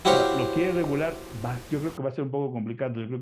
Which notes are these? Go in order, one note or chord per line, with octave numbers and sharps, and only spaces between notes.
E4 F#4 G4 C5 C#5 F5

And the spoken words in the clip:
lo quiere regular, va, yo creo que va a ser un poco complicado, yo creo